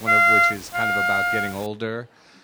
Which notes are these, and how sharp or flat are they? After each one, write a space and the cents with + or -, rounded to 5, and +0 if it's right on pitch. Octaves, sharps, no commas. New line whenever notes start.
F5 -25
F5 +20